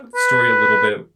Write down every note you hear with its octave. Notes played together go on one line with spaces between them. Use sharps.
B4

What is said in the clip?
about the story a little bit.